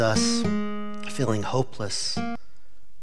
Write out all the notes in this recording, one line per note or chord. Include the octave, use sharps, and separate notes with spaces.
A#3
G#3
A#3